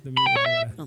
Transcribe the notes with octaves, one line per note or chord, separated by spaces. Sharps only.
B5
G5
C#5
E5